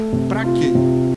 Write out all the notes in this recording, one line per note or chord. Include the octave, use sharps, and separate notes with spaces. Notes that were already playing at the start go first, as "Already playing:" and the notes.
Already playing: A3
C3
F4
C3